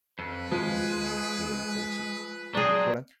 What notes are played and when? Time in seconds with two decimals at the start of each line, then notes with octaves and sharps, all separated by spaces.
0.19 F2 B4
0.52 F3 G#3
2.54 F#3 C4 D4 G#4